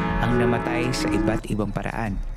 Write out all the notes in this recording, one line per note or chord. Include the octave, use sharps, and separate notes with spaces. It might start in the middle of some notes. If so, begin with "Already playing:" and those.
Already playing: F#2 E3 A3
F#4
E4
D#4
E4